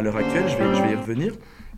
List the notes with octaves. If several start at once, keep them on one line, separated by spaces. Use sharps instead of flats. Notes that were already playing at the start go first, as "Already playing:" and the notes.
G2 D3 A#3 C#4 C5
A#2 G3 C4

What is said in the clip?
l'heure actuelle, je vais, je vais y revenir.